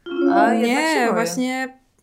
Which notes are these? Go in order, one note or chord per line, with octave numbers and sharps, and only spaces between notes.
F4
C#4
E4
C#5
F5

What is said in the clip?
A nie, właśnie,